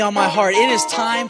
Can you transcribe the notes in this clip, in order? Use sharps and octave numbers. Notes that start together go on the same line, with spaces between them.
B3 C#4 D#4
F3
C#3 A#5
D#4 F4 A4
E3 E4 G4 G#4
D3 F4 C5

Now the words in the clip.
on my heart. It is time